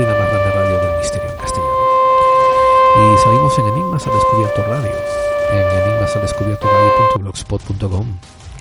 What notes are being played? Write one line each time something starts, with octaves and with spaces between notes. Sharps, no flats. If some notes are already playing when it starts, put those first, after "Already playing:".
Already playing: D5
C5
C5
D5
D5
C5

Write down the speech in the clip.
y la más grande radio del misterio en castellano. Y salimos en Enigmas al Descubierto Radio, en enigmasaldescubiertoradio.blogspot.com.